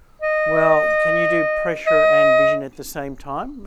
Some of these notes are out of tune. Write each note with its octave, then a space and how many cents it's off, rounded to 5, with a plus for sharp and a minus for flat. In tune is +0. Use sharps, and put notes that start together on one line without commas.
D#5 -20
D#5 +25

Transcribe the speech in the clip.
Well, can you do pressure and vision at the same time?